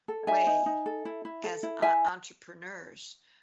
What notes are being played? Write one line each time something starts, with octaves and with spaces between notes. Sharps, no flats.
A4
D#4 E5 G#5
D#4
D#4
A4
E4
E4
A4
E4
E4 E5 G#5